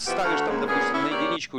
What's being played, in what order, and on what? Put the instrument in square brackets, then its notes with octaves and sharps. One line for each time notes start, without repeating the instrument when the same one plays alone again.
[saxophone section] F3 B3 E4 F#4 G4
D2 A3 F#4 F5 F#5
D#2 G#2
A#2 C#3 B3 G#4
B3 C#4 E4
C#3 A#3 G4 C#5 D5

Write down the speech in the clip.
ставишь там, допустим, на единичку